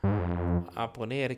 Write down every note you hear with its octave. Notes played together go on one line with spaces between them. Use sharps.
G2
G#2
F2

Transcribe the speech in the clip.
a poner